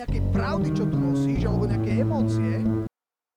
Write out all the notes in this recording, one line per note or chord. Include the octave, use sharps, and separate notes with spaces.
F#1
G3
D#3
C#3
A#1
A2
A2
A2
A2